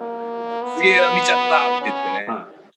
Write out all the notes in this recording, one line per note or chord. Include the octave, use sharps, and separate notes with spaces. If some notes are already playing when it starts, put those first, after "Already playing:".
Already playing: A#3
B3
C#4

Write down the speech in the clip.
はい。すげえな見ちゃったって言ってね、は